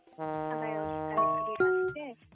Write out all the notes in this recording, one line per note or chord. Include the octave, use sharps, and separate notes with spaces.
D#3
E5 C#6
F#4 F6